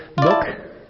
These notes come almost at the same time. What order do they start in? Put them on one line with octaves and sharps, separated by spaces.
F4 D5 E4 A5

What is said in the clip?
book,